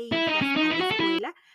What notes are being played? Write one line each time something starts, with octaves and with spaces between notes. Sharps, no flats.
E4
D#4
C#4
D#4
E4
F#4
A4
E4